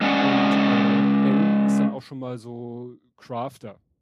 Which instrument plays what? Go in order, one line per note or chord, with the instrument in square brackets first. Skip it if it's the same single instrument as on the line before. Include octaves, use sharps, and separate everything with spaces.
[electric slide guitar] G#3 C#4 D5 F5 F#5